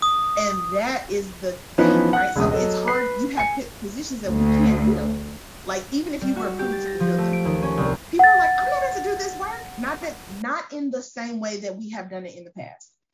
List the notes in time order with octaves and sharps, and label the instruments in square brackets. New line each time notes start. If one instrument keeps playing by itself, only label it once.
[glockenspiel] D#6
[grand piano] E3 F3 B3 C#4 D#4 B4
F#5 F#6
E1 C#2 D#6
F#3 A4 D#5
B4 C7
G#5 C#7
[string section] D2
[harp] G3
F#4
G4
A6
A#6
F3
A3
D7
D#2
C#4
C2
[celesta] F#5 A6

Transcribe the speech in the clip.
And that is the thing, right? So it's hard. You have positions that we can't fill. Like even if you were approved to fill them, people are like, I'm not about to do this work. Not that, not in the same way that we have done it in the past